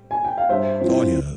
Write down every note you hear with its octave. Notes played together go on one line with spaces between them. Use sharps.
G#5
G5
F5
G2 C5 E5
F3 C4 E4